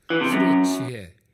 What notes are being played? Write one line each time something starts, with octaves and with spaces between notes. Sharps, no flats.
E3
C3
F#2